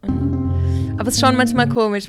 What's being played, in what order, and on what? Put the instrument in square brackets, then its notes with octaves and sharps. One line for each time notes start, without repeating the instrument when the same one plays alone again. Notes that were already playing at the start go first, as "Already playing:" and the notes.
[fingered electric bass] F2 C3 C4
C#4
C4
F2 C3
G#2
G#2 A#3
C#3